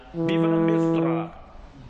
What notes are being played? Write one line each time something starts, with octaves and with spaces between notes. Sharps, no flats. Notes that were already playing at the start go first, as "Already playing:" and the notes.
E3